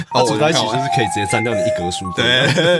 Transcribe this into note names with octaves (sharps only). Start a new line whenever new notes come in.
A#5
D#4
E5
A5
F5
G5
G#5
C7
D#5
G5
C#6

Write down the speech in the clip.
哦它组在一我看完。起就是可以直接占掉你一格书柜，